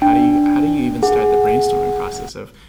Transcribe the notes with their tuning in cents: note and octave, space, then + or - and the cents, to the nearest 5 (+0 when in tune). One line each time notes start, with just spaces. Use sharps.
D4 +0 G5 +0
G#4 +0 F#5 +0